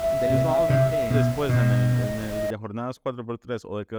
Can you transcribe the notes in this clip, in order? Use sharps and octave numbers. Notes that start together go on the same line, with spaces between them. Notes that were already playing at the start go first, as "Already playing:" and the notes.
Already playing: E5
C3
C3
B2
B2 D#5
D#5